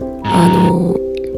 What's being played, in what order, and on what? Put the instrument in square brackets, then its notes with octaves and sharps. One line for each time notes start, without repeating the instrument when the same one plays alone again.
[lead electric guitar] G#2 F#3 [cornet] A#5